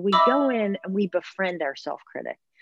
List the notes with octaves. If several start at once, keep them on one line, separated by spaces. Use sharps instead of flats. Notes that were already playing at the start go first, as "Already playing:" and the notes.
D#5 E5 B5 D6 E6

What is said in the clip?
we go in and we befriend our self-critic.